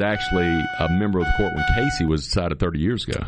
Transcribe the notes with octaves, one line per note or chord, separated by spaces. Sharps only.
F#5
F#5
F#5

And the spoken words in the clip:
actually a member of the court when Casey was decided 30 years ago.